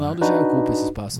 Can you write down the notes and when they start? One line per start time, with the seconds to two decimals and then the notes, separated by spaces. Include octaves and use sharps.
0.21 D4 D#4 F#4 B4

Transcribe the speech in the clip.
Ronaldo já ocupa esse espaço.